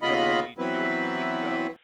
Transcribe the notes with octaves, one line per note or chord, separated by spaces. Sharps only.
D#2 C#3 B3 F4 D#5 B5
E3 F#3 B3 C4 E4 B4